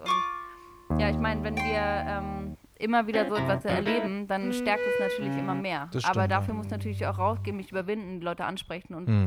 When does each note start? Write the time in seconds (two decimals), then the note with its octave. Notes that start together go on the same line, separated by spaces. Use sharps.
0.06 F4 C#6 D6
0.90 D#2
1.57 G5 C6
3.14 C4 C#4 F4
3.35 F#2 C3 E4 A#5
3.68 F#2 F3 F#3
3.86 A3 A#3 D#4 E4 B4
4.42 B3
4.76 B4
5.24 C#3
6.48 G2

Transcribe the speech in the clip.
Und ja, ich meine, wenn wir ähm, immer wieder so etwas erleben, dann stärkt es natürlich immer mehr. Stimmt, Aber dafür ja. muss natürlich auch rausgehen, mich überwinden, die Leute ansprechen und mhm.